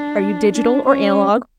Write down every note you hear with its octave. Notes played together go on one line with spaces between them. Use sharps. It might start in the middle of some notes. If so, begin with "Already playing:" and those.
Already playing: D4
D4
C#4